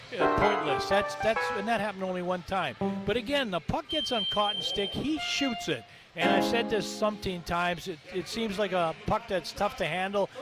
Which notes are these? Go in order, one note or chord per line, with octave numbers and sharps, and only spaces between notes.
D4 F#4 G4 A#4 C5 E5
G#4 A4 F5 F#5 B5 C6
G4 D6
D5 G5 A5
G5
B4 G#5 C#6 E6
G3
G7
F5
G#3 C#4 E4 G#4 C5 F5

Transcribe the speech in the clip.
uh, pointless. That's that's and that happened only one time. But again, the puck gets on cotton stick. He shoots it. And I've said this something times. It, it seems like a puck that's tough to handle.